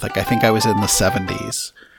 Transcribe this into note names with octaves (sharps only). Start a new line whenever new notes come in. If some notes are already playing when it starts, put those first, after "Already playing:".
Already playing: F#5
G4
C5 G5
C5
D5 A5
G4 B5
B4
G4 G5
C5 E5